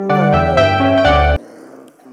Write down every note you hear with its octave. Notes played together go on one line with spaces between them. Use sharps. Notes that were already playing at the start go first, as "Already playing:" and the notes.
Already playing: G3
D3 D5 F#5
E2 E5 G5
G2 E5 G5
C#4
G5
D2 D5 F#5